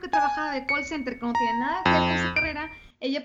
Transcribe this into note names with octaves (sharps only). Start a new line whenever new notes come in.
G#5
C#7
A#5
F2
D7